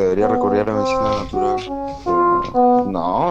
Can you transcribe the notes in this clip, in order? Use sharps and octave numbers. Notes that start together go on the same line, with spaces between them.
B3
C4
F#4
C#4
F4
B3